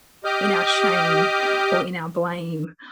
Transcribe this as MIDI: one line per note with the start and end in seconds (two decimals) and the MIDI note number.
0.25 1.81 67
0.25 1.81 75
0.25 1.81 86
0.25 1.81 87
0.25 1.81 89
0.25 1.81 91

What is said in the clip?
in our shame or in our blame